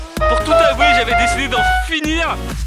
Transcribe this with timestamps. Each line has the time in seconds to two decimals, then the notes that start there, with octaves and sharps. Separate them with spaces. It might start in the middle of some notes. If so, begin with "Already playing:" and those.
0.21 D#5
0.50 E5
0.80 F5
1.11 F5
1.56 F#5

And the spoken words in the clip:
Pour tout avouer, j'avais décidé d'en finir.